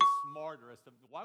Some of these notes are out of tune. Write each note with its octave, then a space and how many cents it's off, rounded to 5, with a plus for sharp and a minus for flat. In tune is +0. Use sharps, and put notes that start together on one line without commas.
C#6 +15